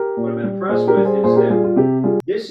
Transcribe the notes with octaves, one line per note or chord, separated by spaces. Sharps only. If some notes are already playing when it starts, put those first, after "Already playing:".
Already playing: G4 A#4
A#2
G3
A#2 G#4 C5
G4 A#4
G3
G#4 C5
A#2 G#4 C5
G4 A#4
G3 F4 G#4
F4
C3 G4
G3 F4 G#4